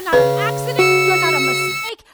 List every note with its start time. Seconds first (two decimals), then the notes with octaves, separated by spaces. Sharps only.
0.13 C#3 B4
0.79 F#4 E6 C#7